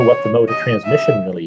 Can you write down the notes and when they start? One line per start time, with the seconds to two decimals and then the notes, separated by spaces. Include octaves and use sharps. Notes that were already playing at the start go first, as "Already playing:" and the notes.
Already playing: C#5
0.49 D#5
0.86 E5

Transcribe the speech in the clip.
what the mode of transmission really